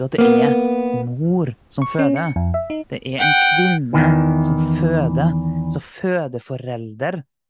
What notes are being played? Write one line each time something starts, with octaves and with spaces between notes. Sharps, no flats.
A#3 B3
C#6
C#4
C#7
F2
E5
D#4
F#5 G5
E2 D#3 E3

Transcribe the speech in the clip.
jo at det er mor som føder. Det er en kvinne som føder. Så fødeforelder